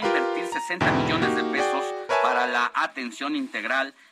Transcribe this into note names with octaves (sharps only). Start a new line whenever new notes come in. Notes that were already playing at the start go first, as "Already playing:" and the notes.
F4 G4 A#4 B4 F5 B5
A#5
E2 G#2 B2 D3 E4 G5
A#3 D#4 F#4 G4
F#4 G#4 D5 G5
A#4 B4 C#5 E5 G#5 A5